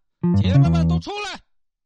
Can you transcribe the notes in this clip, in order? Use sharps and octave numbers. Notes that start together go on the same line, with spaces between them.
F3
G2
F#2
C#3
E2